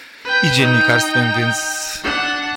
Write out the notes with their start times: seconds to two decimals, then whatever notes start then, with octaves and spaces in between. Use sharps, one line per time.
0.25 B4 G5
0.60 D#4 G5
2.03 D4 F#5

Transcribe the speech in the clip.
i dziennikarstwem, więc